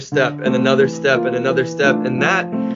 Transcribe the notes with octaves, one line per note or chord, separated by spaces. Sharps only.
D3
A3 C4 G4
E3
A#3 F4
E3
A3 D4 F4
F3
A3 C4